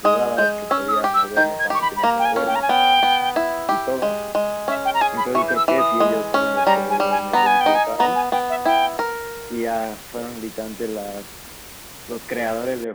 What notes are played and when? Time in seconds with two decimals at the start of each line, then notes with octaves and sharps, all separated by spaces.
0.05 G#3 D#6
0.37 G#3 G6
0.70 C#4 E6
0.88 E6
0.92 D#6
1.04 G4
1.14 E6
1.36 D#3 G6
1.59 G#6
1.70 G4 C#6
1.82 B5
1.97 B5
2.03 A#3 A#5
2.19 G5
2.25 G#5
2.36 C#4
2.47 G5
2.55 A#5
2.62 G#5
2.69 B3 G5
3.03 B3
3.36 E4
3.69 G4
4.02 G#3
4.35 G#3
4.68 C#4 E5
4.85 G5
4.94 A#5
5.01 G#4 G#5
5.17 B5
5.35 E3 C#6
5.48 G6
5.56 E6
5.68 E3
5.78 D#6
6.00 G#3
6.34 C#4
6.56 G#5
6.66 G3 A#5
6.90 G#5
7.00 G3
7.11 G#5
7.33 B3 A#5
7.46 G#5
7.61 G5
7.66 D#4
7.75 G#5
7.99 B3 A#5
8.15 G#5
8.32 B3 G5
8.50 E5
8.65 E4 G5
8.99 A#4